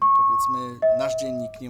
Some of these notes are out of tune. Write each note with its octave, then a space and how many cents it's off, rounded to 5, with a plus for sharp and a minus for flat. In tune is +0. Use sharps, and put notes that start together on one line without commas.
C#6 -20
E5 -45